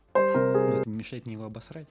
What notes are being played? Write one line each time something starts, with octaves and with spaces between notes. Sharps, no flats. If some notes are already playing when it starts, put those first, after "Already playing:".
G3 C5
C3 A#4
G3 G#4